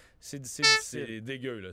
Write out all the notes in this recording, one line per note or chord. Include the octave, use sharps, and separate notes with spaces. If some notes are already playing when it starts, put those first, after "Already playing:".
A4